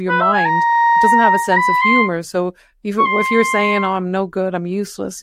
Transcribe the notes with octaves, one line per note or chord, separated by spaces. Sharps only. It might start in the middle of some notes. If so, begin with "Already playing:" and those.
B4
E5
G#5
A#5
A#5
B5
C6
C#6
C6